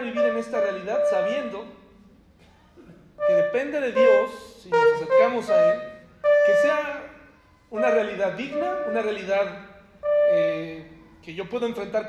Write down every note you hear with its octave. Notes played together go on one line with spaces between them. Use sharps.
D5
D5
D5
D5
C5
A#4
C5
D#5
D5
D#5
D5
D5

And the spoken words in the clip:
vivir en esta realidad sabiendo que depende de Dios, si nos acercamos a Él, que sea una realidad digna, una realidad eh, que yo puedo enfrentar